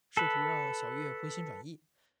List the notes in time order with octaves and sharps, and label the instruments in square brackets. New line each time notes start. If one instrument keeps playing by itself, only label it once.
[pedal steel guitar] A4 B4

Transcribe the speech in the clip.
试图让小月回心转意，